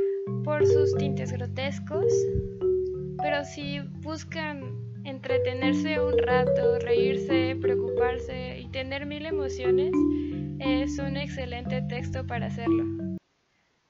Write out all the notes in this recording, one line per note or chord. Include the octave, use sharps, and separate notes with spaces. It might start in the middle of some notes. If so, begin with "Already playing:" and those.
Already playing: G4
B2 G3
G2 G4
A#4
G4
D3 G3
G2
E3 G3
A#2 G4
A#4
G4
F#3
D2 F#4
D3 F#3
F#5
F#2 E5
D3 F#3
F#2
C#3 F#3
A#2
G3
G2 B4
F#3 D4
E2 B4
A#4
D3 F#3 B4
C#5
F#2 A#4
A#4
E3 G3 G4
G2 E4
F#3 G4
B4
D2 A#4
C#3 F#3
F#2
C#3 E3 G3
E2 G4
C#3 G3 F#4
D4
E2 E4
D3 G3
D2 D4
D3 F#3
E2
D3 G3
F#2
C#3 G3
G2 E4
F#3